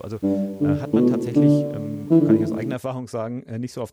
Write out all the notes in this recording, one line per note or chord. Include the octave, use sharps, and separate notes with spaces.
G2
D3
A2
B2
D3
E3
D3
A2